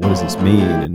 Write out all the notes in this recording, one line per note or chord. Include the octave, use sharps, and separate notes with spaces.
F#2 A#2 F3 C#5 B5 C6
A3
F#2 A#2 E3
G#3 A3 E4 G4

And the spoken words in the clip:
what does this mean? And